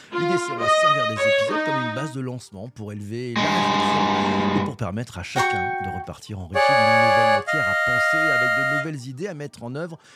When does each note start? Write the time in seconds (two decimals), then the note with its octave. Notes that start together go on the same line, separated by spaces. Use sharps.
0.13 F4
0.60 D#5
1.19 C#5
1.51 D#4
3.37 G2 G#3
5.36 F#4 G5 A#5 C#6
6.55 G#4 C#5 D5 F#5
7.48 D#5 F5